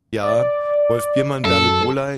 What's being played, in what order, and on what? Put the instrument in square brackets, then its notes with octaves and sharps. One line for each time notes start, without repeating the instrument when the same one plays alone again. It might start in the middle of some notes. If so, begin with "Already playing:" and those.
[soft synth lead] D5
[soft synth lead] F#2 [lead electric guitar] A4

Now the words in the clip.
Ja, Wolf Biermann, Bärbel Boley.